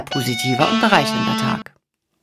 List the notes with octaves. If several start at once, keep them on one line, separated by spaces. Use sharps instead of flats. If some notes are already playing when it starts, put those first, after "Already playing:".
F#5
A3